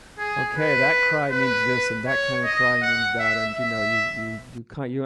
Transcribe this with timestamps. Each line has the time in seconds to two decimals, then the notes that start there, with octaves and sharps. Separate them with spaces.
0.19 G#4
0.56 B4
1.31 B4
2.07 C#5
2.44 D#5
2.82 F#5
3.20 E5
3.57 E5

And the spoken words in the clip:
okay, that cry means this, and that kind of cry means that, and you know, you you you kind you.